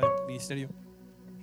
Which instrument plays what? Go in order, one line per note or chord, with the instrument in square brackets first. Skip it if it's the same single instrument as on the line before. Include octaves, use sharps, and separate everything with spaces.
[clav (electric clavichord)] C#5